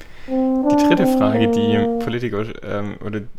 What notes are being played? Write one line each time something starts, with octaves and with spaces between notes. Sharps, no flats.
C4
D4
C4
A#3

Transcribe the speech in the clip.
Die dritte Frage, die Politiker ähm, oder